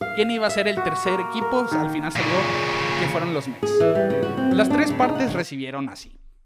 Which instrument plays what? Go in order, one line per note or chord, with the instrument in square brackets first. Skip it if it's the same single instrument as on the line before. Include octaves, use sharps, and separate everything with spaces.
[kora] F5
E5
F#4
A#3
A#4
D#3
[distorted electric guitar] A#2 C#3
[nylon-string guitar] G#4
E3
G3
C#3
F#4
C4
F#3
D4
C#3
D#4
F#5
C#3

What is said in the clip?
¿Quién iba a ser el tercer equipo? Al final salió que fueron los Mets. Las tres partes recibieron así.